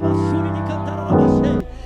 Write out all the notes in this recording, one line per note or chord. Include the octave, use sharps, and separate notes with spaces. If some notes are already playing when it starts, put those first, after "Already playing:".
Already playing: G2 E3 G3
F#2 D#3 G#3 B3